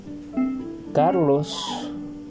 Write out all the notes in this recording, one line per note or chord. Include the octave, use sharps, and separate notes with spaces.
C4
C4
C#4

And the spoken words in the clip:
Carlos